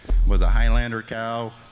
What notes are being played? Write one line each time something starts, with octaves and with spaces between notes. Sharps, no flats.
E1